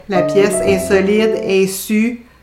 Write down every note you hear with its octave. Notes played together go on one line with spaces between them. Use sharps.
D3 D#5
F#3
E5
F2
F#3
A3